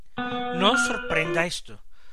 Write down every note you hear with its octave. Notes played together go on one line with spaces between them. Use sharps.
B3
B3
F6
B4
D5
F4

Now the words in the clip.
No os sorprenda esto,